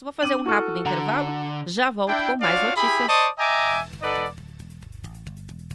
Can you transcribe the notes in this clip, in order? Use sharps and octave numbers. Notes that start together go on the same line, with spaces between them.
D4 D6 D#7 F#7
E4 F#4 A4 C#6 F6
D3 F#5 A#5
D4 E4 G5
D4 F4 F#4 C#5 D5 F5
E4 G4 G#4 B5
C5 D5 D#5 A5 C#6 D#6
D#5 E5 G5 G#5 A#5 D6
D#4 A4 B4 D5 D#5 F#5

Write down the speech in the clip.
Vou fazer um rápido intervalo. Já volto com mais notícias.